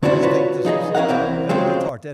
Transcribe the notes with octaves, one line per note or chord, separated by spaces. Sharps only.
D3 C#4 D4 E4 F#4 C5
F4 F#4 B4 C#5
F3 D#4 G#4 D#5
C#4 E4 A#4 F5 F#5
C2 E3 C4 A#4
C#3 F3 F#3 G#3 C4